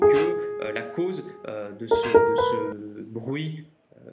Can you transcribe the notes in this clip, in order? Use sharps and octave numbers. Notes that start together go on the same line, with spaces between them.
G#4
A#4
A#4
B4